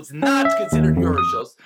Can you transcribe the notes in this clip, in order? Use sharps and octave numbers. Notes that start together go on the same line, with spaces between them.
C#4
E5
D#2
F2
D#6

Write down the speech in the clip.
it's not considered your rishos